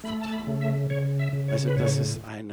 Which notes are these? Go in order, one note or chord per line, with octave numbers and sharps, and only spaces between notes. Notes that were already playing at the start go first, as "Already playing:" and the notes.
A3 B5
A5
B5
C#3
E5
C#3 C#5
E5
C#3
C#5
B4
A2 C#5